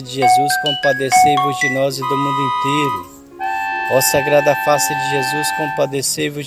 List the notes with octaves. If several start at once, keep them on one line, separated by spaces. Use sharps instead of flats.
F#5
G6
F#7
G#6
F#5
C#6
B6
B5 C6 D#6
G5 A5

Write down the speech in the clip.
de Jesus, compadecei-vos de nós e do mundo inteiro. Ó Sagrada Face de Jesus, compadecei-vos